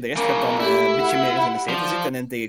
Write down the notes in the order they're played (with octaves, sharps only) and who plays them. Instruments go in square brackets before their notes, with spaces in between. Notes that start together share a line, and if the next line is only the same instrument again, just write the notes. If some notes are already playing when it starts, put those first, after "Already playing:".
[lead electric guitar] C#3 A#3 [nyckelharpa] A#4
[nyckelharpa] A3 G4 [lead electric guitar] E4
[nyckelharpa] F#4 F#5
[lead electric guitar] F3 [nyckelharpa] D5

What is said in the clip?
De rest gaat dan eh, een beetje meer eens in de zetel zitten en tegen